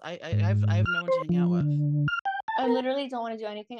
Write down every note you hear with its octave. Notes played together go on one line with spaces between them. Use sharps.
G#2
F6
C5
F3
D3
F6
G5
A5
A#4